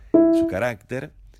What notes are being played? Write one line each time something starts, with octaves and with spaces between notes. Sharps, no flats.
E4